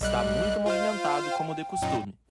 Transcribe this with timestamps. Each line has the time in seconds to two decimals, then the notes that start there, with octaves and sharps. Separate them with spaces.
0.01 B1 G3 D#5 F#6
0.66 F4 C5 F5
1.31 G5
1.82 F#2 A#2 D#4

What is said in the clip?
está muito movimentado como de costume.